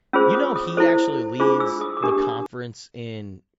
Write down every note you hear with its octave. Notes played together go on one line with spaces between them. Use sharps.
C#4 F4 G#4 C5 E6
D#6
D#6
E4 A4 C5
D4 F4 G#4 C5 D6
E6
D#6
D6
D4 G4 A#4 D#6